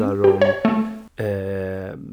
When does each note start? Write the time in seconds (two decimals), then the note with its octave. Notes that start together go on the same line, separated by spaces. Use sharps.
0.24 G4
0.42 C#5
0.65 A3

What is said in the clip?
där, de, eh,